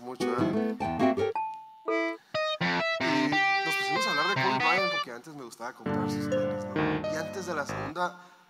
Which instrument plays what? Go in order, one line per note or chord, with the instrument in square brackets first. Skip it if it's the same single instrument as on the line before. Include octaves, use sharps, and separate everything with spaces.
[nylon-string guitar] B3 F#4 G4
D#3 F3 G3 E4
A3 B3
E2 G#2 G5 A5
A#3 C4 F#4 G4 E5 G5
G4 A4 A#4 C#5 G5
[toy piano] A5
[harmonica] E4 [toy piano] A4
[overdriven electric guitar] D#5
F2
E5
C3
G4
C5
C3
B3
D5
[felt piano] G2 A#2 D4 [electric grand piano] D3
[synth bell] C5
[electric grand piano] D2 D#3
D#5
G#1